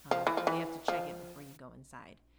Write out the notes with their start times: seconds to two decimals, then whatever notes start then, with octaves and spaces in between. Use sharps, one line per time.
0.11 F3
0.27 E3
0.37 F3
0.47 E3
0.88 F3